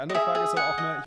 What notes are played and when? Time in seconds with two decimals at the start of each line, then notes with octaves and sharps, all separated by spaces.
0.09 D#5
0.14 G#4 E5
0.35 G#4
0.56 G#4 F#5
0.78 D#5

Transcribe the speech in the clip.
andere Frage ist aber auch, ne, ich